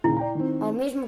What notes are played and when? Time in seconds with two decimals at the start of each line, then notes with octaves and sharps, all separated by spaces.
0.04 D#2 A#2 C#3 E4
0.17 D5 G5 A#5
0.35 D#3 C4